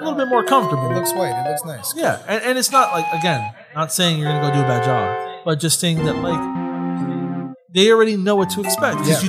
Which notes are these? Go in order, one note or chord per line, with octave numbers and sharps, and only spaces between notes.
G#6
F#4
E5
C6
E5
F4
A#5
F#5
F#5
D5
G#5
G4 A4 C5 F#5
A#1 E2 C4 A#4 A5 C6
F#3 A#5 D#6
F3
C#3
F#2 A5
F#3 G4 E5 A5 E7
A2 D#6
D3 G3 D#4 C6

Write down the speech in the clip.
little "Oh, bit more comfortable. It looks white. It looks nice. Yeah, and, and it's not like again, not saying you're gonna go do a bad job, but just saying that like they already know what to expect because Yeah.